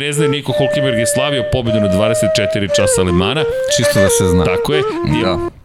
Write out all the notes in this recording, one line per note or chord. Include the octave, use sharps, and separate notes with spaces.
A4
D5
D#5
D5
C5
A#4
F4
G4
A#4
C5
D5
D5
D5
A#4
G4
A4
D#4
F4
D#4
F4